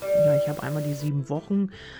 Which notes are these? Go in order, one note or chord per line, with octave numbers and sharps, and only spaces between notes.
G3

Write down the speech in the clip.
ja, ich habe einmal die sieben Wochen